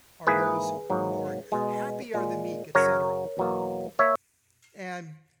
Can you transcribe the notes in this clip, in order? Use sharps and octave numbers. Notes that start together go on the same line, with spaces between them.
G#2 E3 A#3 G#4 B4
G#2 F#3 A#3
B2 G#3
A#2 G#3
F#2 C#3 F#3 A#4 C#5
E2 B2 F#3 A#3
A#3 C#5 E5